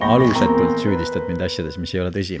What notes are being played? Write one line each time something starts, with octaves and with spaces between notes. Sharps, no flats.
A#1 G5 B5 C#6 A#6 G7
E2 A#3 C4 A#5
B4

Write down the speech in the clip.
alusetult süüdistad mind asjades, mis ei ole tõsi.